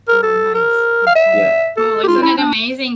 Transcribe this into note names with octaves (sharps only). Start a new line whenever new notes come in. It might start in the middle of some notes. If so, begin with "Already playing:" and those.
A#4
A4
A#4
F5
E5
A4
G4
F4
E4
D4